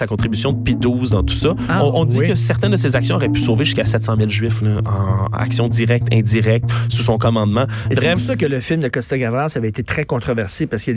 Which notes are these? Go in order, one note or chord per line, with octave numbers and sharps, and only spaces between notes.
A2 A#3
A2 B3
C#4
A2 C4
A2 C#4
A2 C#4
C4
B3
A#2 C4
A#2
A#2
A#2 C4
A#2 C#4
A#2 D4
B3
C4
A2 C#4
A2
A2
A2
A2
A2
A#2 C4
A#2
A#2
A#2
A#2
A#2
A2
A2
A2
A#3
A2 B3